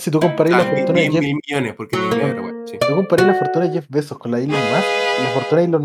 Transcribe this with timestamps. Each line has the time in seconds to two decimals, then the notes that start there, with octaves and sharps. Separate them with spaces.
0.21 D#4 E4
0.60 G3 C4
1.93 F#3
2.11 A#3
2.81 D5
3.18 F#4
4.49 G#4 B4 D#5 F5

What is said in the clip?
si tú comparáis Ah, la fortuna de 10 Jeff mil millones, porque en inglés Ah. era, weón, sí. Si tú comparáis la fortuna de Jeff Bezos con la de Elon Musk, la fortuna de Elon